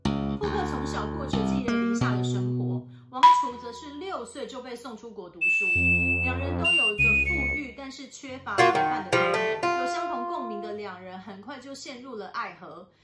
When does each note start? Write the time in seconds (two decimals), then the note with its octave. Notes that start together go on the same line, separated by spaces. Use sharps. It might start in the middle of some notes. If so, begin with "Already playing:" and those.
0.05 C#2
0.43 D2
1.33 C2
1.68 A#3
2.01 B2
3.23 B5
5.41 E7
5.75 F2
6.64 F7
6.99 C#2 D#7
7.26 C#7
8.58 A#3 F4 F#4
8.75 D#3
9.13 F3 G3
9.34 A3
9.63 F4